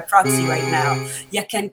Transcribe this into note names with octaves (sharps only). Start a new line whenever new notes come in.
C3 G#4 C#7 D7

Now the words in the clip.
proxy right now. Yaken